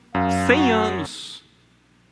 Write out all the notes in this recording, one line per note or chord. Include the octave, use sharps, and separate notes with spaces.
F#2 F5
F#4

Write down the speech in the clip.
100 anos